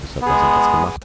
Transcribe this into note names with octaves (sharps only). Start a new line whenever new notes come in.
G#3 B3 G#4